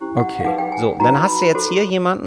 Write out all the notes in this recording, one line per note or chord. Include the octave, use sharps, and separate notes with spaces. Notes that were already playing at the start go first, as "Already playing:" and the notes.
Already playing: C#4 E4 G4 C5
F#5
F5
D#4 G#4 B4 F#5
G5
G#5
D#4 F#4 B4 A#5
B5
F#4 A4 C5